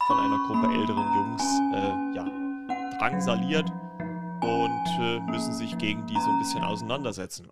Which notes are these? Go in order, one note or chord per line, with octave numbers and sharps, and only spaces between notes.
B5
C#4 C#6
A#3 B5
C#4 A#5
C#4 G#5
C#4
C#4
C#4 F#5
F#3
F3
F3
C#4 G#5
F3
A#3
F3
C#4 A#5
F3